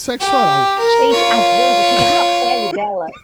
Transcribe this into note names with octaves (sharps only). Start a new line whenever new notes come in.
G4
A#4
F4 C#5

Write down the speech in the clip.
sexo oral. Gente, a Janja, você já viu a pele dela?